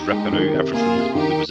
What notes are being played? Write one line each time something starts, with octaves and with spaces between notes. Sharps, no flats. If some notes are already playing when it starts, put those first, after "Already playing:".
Already playing: D#4 G4
G#3
D#3
C3
A#3 F4 G#4
C3
D#3 D#4 G4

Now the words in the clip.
ripping out everything that was